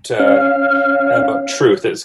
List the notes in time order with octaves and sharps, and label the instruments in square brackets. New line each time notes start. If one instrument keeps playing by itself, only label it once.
[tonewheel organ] C#4 F5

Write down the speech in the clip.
uh, about truth. It's